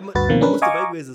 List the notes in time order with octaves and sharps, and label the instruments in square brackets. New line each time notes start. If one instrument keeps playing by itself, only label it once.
[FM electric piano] D2 G2 F#4 B4 A6
B2 D#3 F3 A#3 C4
C#4 D4 A#4 B4
D#5 F5 G#5 A#5 C#6 D6